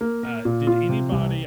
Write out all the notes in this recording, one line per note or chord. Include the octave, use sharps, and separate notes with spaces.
A#3
A#4
A#2
F4
C3
C2